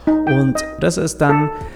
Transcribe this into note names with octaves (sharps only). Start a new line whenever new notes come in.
D#4
G5
D#5
A4